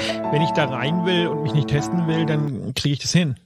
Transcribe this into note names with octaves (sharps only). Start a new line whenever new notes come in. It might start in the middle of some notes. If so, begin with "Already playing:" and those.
Already playing: A2 C#5
E5
F#3 A5
A5
A2
A2
A3
A2
A2 F#5
A2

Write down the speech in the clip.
wenn ich da rein will und mich nicht testen will, dann kriege ich das hin.